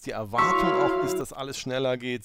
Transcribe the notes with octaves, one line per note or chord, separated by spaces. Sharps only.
F#3 E4 F5 C6 C#6 E6 B6